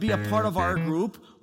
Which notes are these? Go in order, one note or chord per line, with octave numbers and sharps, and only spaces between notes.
G#2
F2
E3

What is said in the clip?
be a part of our group.